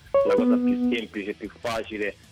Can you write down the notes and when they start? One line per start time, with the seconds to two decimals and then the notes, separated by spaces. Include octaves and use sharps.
0.14 C#5
0.26 B4
0.38 B3